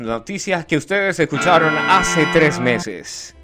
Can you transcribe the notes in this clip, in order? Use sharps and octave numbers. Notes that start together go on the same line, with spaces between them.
A#2 D3 G3 A3 E4 F6
B5
F3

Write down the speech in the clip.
noticias que ustedes escucharon hace tres meses.